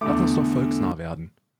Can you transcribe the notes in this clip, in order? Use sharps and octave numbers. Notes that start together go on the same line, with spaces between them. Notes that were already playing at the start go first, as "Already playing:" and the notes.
E2 D3 A3 D6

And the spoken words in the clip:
Lass uns doch volksnah werden.